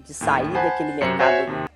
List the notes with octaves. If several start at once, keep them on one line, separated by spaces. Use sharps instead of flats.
D#2 A2
C5 F#5 G#5 A5 B5
F#2 C3 C5 C#7
F#4 C5 C#5 E5 G#5
D#2 C3